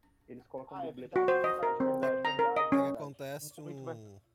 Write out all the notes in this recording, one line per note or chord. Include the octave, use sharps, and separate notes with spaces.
F#4
C5
D#5
A#4
C4
C5
A#5
A#4
D#5
C#4